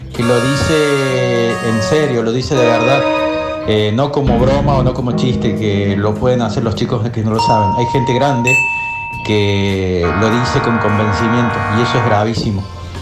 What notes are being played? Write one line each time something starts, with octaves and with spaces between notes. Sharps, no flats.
D#4 C#5 D5 F6
F#3
D#5
D#4 B4 C#5 D#6
F#1 C#2 A#2 D3
D#3 E3 G#3 F#4
A#5
E7
G2 D#3 A#3 F#5 C#6 D#6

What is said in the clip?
que lo dice en serio, lo dice de verdad. Eh, no como broma o no como chiste que lo pueden hacer los chicos que no lo saben. Hay gente grande que lo dice con convencimiento y eso es gravísimo.